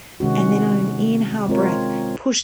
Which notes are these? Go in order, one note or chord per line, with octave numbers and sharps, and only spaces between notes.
C3 D#3 G#3 C#4 F#4
G#3 C4 F4 A#4 C#5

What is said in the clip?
And then on an inhale breath, push